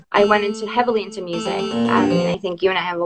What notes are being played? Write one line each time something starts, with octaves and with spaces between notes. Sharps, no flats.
A3
A3
G3
A3
A#2
A#2
G2
F3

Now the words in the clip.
I went into heavily into music, um, and I think you and I have a